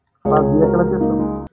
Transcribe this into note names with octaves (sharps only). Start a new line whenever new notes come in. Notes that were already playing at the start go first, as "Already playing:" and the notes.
C#2 C#3 G#4 C#5
F#4 A#4
A#3 D#4
G#3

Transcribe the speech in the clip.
fazia aquela questão.